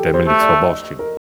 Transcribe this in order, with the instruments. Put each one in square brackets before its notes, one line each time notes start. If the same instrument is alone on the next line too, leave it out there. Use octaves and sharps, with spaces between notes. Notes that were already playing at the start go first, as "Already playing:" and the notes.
Already playing: [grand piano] G4 A4
C5
[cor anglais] A3
[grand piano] D5
D#5
A#4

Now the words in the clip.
temeljnih svoboščin.